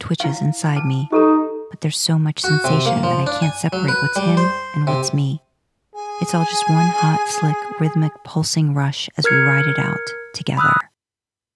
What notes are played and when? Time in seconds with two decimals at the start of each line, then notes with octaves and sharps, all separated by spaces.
0.20 E4 F5
0.76 A5
1.12 D#4 G4 A4 A#5
2.44 F#4
2.64 C3
2.86 A#3
3.03 F3
3.27 D4
3.42 G#5
3.73 F#3
3.88 B4
4.16 G3
4.37 C5
4.87 C3
5.95 G#4 G#5
9.24 A#4 F6 G#6 C#7
10.57 B5 D#6 E6 F#6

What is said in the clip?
twitches inside me, but there's so much sensation that I can't separate what's him and what's me. It's all just one hot, slick, rhythmic, pulsing rush as we ride it out together.